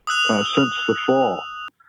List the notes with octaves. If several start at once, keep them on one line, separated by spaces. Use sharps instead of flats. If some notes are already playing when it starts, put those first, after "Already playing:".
D#6 E6 F#6 F7